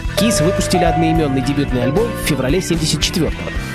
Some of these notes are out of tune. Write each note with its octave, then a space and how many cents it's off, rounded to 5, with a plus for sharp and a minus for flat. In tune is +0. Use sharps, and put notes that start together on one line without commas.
D5 +30
F#5 -40
C5 +35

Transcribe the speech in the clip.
Kiss выпустили одноименный дебютный альбом в феврале 74-го.